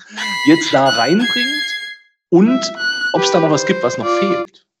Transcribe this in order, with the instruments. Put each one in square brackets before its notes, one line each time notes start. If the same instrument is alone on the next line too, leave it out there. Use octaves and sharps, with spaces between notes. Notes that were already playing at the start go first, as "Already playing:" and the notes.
[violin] B5 C7
F#6
G#6 C7
[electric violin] E5
F#6
G4 B4
C5
F4 D5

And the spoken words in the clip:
jetzt da reinbringt und ob es da noch was gibt, was noch fehlt.